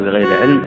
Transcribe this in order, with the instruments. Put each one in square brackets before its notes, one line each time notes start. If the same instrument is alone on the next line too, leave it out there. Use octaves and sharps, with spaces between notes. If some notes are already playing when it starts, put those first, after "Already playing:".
[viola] F#4